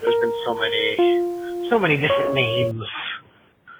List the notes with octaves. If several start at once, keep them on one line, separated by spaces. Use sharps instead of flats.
A#4
F4
C#5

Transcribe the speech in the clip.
There's been so many, so many different names.